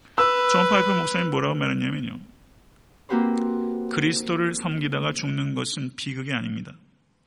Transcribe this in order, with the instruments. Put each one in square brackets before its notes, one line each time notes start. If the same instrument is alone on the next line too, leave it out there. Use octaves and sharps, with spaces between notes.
[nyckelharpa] B4 [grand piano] E6
[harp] A#3 C4 F#4 G4 B4 C5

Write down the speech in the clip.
존 파이퍼 목사님 뭐라고 말했냐면요. 그리스도를 섬기다가 죽는 것은 비극이 아닙니다.